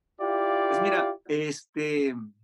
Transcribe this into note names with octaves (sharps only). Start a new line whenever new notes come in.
E4 F4 G4 D5 F5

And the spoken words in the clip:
Pues mira, este,